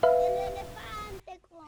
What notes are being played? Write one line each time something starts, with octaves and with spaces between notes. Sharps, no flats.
B4 E5 F5